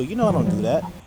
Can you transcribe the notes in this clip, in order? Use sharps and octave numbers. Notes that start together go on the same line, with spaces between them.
F3
G#2 E3 F#3
G#3
F3 G3